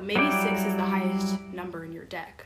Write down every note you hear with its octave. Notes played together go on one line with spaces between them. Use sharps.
F#3 G3 E4 D5 G5